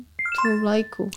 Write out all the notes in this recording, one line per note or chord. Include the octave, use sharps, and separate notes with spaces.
C7
F6
E7
C6
A6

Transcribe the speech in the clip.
tu vlajku.